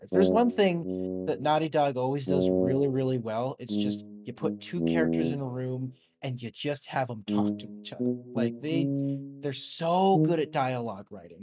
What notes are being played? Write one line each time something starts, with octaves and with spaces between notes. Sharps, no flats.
F#2
F#2
F#2
G#2
G#2
E2
G#2
B2
A#2
C#3
D#3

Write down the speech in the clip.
If there's one thing that naughty dog always does really really well it's just you put two characters in a room and you just have them talk to each other. Like they they're so good at dialogue writing.